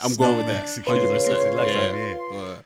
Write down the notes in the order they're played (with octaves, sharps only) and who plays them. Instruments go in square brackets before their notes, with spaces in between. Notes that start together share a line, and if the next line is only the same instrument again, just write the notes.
[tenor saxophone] D4
[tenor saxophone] C#3 [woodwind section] F4 C6 [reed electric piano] B4 [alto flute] C#5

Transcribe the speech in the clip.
I'm Snow going with that. Mexicans, 100%. ok, c'est de là que ça Yeah. vient. Ouais.